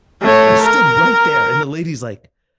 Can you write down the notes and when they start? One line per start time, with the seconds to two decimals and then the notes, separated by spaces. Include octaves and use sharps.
0.22 A3 C#5
0.61 A#4